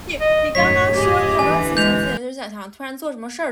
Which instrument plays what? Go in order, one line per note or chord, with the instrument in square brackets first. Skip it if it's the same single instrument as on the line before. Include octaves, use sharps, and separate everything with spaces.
[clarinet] D#5
[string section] F#2 A2 D#3 [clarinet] C#5 [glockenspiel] B6
[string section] F#2 G#4 D#5 [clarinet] G4
[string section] D3 E3 [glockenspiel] G#5
[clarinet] G#3 [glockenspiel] G6 F7